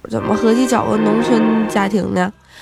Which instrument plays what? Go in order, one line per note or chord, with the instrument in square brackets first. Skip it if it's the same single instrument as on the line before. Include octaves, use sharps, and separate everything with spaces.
[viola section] D4 D#4 G4 C5 D5
D#3 F3 F#4 C5 A5